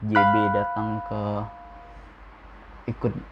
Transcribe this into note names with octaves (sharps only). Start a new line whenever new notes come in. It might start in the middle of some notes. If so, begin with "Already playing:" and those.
F5 B5 F#6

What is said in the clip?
JB datang ke ikut